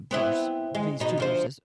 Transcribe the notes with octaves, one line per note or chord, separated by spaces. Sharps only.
B3 C4 E4
G#3
B2 D#4
D2 F3 C5